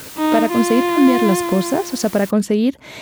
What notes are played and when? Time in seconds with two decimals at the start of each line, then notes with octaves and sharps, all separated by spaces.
0.18 D#4
0.52 F4